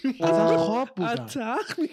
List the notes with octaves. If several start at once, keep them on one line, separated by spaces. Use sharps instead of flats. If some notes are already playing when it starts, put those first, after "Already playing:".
E3